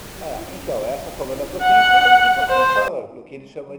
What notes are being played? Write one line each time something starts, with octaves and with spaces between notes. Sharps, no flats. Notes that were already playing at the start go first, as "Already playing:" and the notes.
F#5
C5